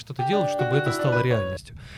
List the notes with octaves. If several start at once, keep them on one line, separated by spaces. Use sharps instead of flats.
G4
D4
F#4
F#4
E4
D4
B4
C#5